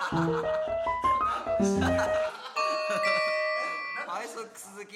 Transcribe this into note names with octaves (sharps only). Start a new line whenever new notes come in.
E3
A#4
D#5
E5
B5
C6
D#6
E5
G3
F2
D#5
D#5
D#5 C#6 D6
B6 D7